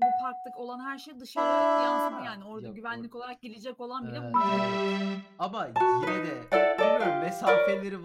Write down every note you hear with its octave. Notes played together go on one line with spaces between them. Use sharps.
F#5
D4 E4 E5
G3 E5 B5 E6
F#4 A5
D#4 B4
E4 A4 D5 F#5
A4 D5 D#5
F4 G4 F5
A#4 C#5 D5 B5